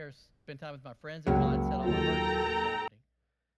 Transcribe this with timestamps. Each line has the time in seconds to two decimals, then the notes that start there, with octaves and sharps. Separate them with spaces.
1.27 C#2 F#3 A#3
1.84 D#2 F4 A4 G5 A#5